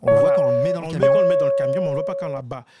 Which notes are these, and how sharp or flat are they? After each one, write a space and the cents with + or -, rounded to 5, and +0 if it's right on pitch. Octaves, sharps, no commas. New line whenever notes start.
C#5 +20
C#5 -5